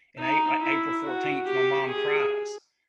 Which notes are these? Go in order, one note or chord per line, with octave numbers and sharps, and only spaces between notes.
D#4
E4
F#4
G4
G#4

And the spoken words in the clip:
and April 14th, my mom cries